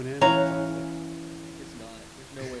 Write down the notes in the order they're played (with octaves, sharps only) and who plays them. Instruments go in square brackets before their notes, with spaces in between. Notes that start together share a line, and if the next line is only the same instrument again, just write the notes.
[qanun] E3 F5 F#5 [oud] C#4 [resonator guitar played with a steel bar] A#5